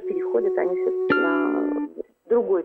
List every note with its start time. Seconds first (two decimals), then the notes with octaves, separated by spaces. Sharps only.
0.01 F#4
1.10 D4 F6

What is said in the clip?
переходят они все-таки на другой